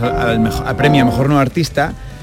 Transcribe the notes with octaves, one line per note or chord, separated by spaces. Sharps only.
F2 C3 D#3 F5
F5
F#5
F#2 F3 A#3 C#4 F5
A#4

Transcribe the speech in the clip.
al, al mejo- al premio a Mejor Nuevo Artista